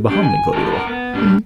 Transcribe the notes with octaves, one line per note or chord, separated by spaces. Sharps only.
D4 G4
G#5
E4 F4 G4 A4 A#4
A#4 F#5 A#5
B3
A2 G3 D4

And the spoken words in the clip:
behandling för det idag. Mm.